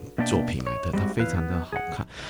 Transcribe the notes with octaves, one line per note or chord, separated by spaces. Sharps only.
B2 A#3 D4 D5 E5 G5
C#5
G3 G#3 C4 F#4
E2 E4 B4 F5
B3
G#4 F#5